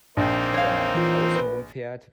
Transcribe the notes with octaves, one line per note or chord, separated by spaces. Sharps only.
A#1 A#3 C4 D#4
C#5 F5
E3 F4
B4